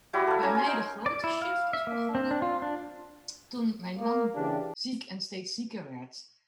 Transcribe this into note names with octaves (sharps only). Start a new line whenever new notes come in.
G3 E4 F#4 G4
A4 F5
C#4 G#5 A#5
G#5 C6
D#4
D5
E4
F5
E5
A#3
C4
D4
F4
D4
A#3
C#3 E3 D4 G4